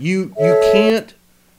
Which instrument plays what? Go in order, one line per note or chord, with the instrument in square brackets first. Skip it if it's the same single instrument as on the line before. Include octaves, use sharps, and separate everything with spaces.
[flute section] A4 C#5 E5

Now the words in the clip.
You you can't.